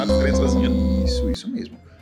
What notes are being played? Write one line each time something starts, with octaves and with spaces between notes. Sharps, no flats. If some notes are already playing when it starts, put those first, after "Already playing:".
Already playing: D#4
D2 C4 C5
D2 C4 C5
B3 B4
G#3 B3 B4
D2
C2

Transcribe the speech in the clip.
Uma diferençazinha. Isso, isso mesmo.